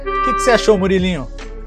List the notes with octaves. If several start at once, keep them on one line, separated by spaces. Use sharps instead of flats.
G4